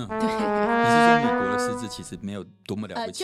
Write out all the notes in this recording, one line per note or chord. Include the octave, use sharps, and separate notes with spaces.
A3
G#3
A#3
B3